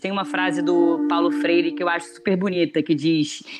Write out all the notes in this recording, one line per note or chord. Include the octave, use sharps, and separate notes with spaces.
D4
F4 A#4 F5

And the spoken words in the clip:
Tem uma frase do Paulo Freire que eu acho super bonita que diz: